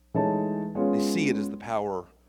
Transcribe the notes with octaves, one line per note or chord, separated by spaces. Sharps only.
E3 G#3 A3 D#4 C#5 A5
G#3 B3 C#4 F4 C#5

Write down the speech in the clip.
They see it as the power